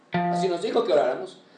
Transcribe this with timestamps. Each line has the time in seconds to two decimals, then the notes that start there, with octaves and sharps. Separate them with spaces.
0.14 F3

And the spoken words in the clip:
Así nos dijo que oráramos.